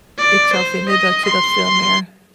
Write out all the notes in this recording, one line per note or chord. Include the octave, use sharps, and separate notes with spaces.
D5
C5
D#5
C6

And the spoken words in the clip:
ik zou vinden dat je dat veel meer